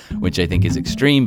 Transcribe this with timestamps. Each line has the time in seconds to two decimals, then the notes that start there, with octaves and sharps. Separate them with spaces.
0.11 G#3
0.24 C#3
0.52 G#1 F#2
0.69 E3 C4
0.86 G3 A3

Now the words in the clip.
which I think is extreme.